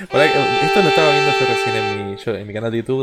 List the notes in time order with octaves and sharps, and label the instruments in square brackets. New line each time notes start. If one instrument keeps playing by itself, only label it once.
[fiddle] G4 A4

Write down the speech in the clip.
Eh, esto lo estaba viendo yo recién en mi, yo, en mi canal de YouTube